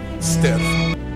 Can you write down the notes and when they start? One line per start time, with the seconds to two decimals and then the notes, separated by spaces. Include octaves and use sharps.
0.18 E3
0.52 E3 C#6 D#6 C#7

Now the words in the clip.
sterven.